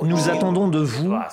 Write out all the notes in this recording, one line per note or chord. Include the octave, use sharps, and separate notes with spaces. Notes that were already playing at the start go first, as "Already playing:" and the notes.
D3 F3 G#3 B3 D#4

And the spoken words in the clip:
Nous attendons de vous,